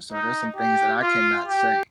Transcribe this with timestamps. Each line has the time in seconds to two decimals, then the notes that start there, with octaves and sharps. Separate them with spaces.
0.12 D#4
0.56 G4
1.02 F4
1.47 G4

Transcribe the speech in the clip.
so there's some things that I cannot say.